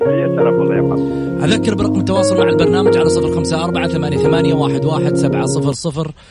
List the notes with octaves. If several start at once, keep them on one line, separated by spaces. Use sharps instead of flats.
A#4
C#3 C#5
F3
F3 A#4
C#3
C#2
C#2
C#2
F3
G#1
G#1
G#1
G#2
G#2 C#5
F3
A#4
G#1
G#4
G#1
F3 A#4
F1
F3
F2
F3
F2
F3
F1
G#4
C#2 A#4
C#3
C#2
C#3
F3
C#2
C#3
C#3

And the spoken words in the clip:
لي شرف والله يا محمد. أذكر برقم التواصل مع البرنامج على صفر خمسة أربعة ثمانية, ثمانية واحد, واحد سبعة صفر صفر.